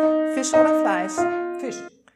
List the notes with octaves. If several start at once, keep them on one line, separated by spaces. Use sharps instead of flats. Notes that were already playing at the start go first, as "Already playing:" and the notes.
Already playing: D#4
D#4
F4